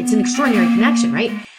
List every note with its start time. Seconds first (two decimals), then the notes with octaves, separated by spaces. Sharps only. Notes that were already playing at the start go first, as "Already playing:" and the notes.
Already playing: B3
0.34 C4
0.44 B3
0.53 A#3
1.28 G#3